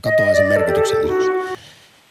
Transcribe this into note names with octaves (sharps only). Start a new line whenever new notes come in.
D#5
D#5
D5
D5
A4
G4
A4
D#4
F#4
F#4